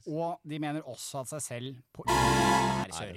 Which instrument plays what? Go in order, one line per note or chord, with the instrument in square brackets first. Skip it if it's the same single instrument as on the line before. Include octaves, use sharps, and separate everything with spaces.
[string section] C2 [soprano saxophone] A3 [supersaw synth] F4 G#5 B5 [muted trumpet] A#5